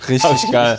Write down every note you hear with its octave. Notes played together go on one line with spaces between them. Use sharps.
A5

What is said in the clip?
Richtig Hab ich geil.